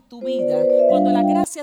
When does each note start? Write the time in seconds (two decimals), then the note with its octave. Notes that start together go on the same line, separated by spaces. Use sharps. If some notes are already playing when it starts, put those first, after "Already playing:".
0.21 B3 F4 C5
0.39 D5
0.50 B4
0.60 C5
0.70 D5
0.79 E5
0.89 G3 D4 F4 F5
1.23 G5